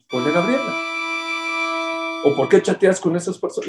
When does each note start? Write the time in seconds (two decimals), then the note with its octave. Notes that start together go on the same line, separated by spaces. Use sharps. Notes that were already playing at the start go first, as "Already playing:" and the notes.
0.11 E4 D6